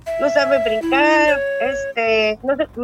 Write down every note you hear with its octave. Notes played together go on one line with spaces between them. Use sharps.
E5
E4
C#5